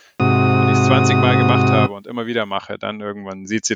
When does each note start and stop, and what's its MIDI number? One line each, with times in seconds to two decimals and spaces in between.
0.20 1.86 44
0.20 1.86 48
0.20 1.86 66
0.20 1.86 87